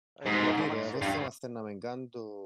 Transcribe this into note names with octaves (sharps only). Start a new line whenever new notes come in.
G#2
G2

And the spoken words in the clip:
Ε, Γιατί ρε, αφού θα είμαστε να μην κάνει το,